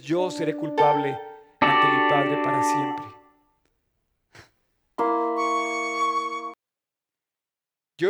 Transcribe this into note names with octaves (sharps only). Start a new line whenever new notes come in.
D4
A4 A#4 G5
D4 F#4 G4 A4 D5
A#3 E4 C6
C#6